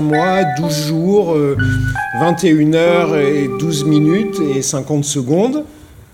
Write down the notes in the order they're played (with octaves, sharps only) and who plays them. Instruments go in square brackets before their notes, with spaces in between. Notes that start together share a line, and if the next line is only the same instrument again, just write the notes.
[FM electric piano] F#5 A6 B6
D4
G#1 C3 F#6
G5 G#5
[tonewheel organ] G3 G4 D6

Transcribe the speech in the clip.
mois, 12 jours, euh, 21h et 12 minutes et 50 secondes,